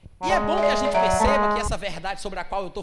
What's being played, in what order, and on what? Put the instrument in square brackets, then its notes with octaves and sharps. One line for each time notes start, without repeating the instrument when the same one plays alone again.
[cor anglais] F#3
[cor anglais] G#3 [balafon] D5
[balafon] E5
D5
D5
[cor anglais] F#3 [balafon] E5
[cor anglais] A3
G#3